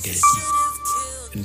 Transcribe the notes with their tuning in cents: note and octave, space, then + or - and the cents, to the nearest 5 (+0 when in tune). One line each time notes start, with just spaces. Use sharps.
D6 -10